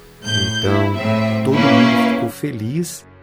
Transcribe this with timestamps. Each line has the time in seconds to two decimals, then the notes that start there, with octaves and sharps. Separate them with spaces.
0.21 A2 G6
0.63 E4
0.93 A2 C4 E5
1.53 A#3 C#4 E4 B4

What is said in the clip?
Então, todo mundo ficou feliz